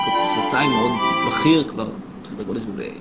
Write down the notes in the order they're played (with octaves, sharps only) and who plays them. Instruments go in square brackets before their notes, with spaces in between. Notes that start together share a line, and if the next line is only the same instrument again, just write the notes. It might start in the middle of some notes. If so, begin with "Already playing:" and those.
Already playing: [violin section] G5 B5
D4 F4 A4
A3 E4 G4 A5 C6
C4 E4 G4 B5 D6